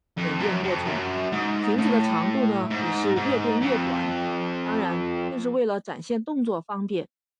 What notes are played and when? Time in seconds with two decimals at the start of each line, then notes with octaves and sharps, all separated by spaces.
0.18 F2
0.40 F#2
0.63 F2
0.86 F#2
1.32 G#2
1.78 A2
2.71 G#2
3.16 G#2
3.61 F2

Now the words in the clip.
演变过程，裙子的长度呢也是越变越短。当然。更是为了展现动作方便，